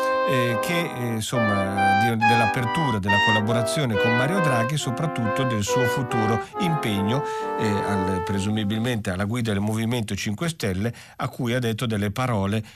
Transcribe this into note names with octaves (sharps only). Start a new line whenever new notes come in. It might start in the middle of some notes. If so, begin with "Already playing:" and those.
Already playing: C4 D#4 G4 C5
G#3 B3 D#4 G4
C4 E4 G4 D5
G5
B3 D4 G4 G#5
B5
A#3 C#4 E4 G4 A#5
E5
B3 D#4 F#4 B4
C5
C4 F4
C5
B3 D4 F#4 B4
G4
A3 C4 F4 G#4
A4
G3 A#3 D4
C4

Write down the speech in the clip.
eh, che eh, insomma di, dell'apertura della collaborazione con Mario Draghi e soprattutto del suo futuro impegno eh, al, presumibilmente alla guida del Movimento 5 Stelle, a cui ha detto delle parole